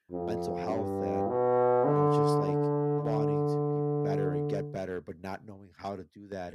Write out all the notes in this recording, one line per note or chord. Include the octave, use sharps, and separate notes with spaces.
F2
G2
B2
D3
D3
D3